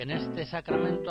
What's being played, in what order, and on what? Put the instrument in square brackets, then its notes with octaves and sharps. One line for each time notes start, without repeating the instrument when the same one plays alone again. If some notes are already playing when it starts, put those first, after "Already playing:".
[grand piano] B2 A3 C4
[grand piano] E3 G3 C4 F4 [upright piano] G4 B4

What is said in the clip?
en este sacramento